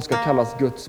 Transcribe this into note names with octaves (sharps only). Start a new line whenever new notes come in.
A#3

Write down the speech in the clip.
ska kallas Guds